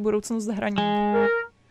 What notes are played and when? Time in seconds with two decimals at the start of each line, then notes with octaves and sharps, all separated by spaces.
0.78 G#3
1.14 A#4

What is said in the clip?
budoucnost hraní.